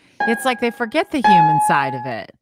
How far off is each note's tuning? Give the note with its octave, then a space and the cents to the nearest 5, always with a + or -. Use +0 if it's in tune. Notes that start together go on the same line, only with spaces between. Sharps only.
G#5 -20
G#5 +35